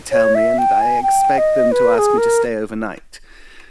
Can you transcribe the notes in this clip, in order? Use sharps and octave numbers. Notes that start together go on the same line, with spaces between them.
C#5
E5
G5
G#5
G5
D#5
B4
A#4
G#4
A#4